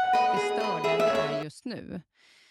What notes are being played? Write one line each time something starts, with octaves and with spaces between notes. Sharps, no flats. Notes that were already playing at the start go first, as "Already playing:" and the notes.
Already playing: F#5
B4 D#5
G#4
B4 D#5
G#4 E5
E5
C#5
E5